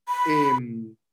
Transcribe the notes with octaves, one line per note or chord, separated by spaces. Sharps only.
B5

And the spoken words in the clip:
Em,